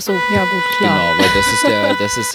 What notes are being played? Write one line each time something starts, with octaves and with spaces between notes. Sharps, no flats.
B4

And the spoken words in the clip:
so, ja gut, klar. Genau, weil das ist der, das ist